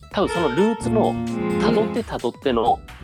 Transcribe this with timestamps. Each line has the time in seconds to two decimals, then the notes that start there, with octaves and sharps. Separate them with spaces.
0.25 A4 A#4
0.80 A#2 A#3
1.30 F3 G#3 C4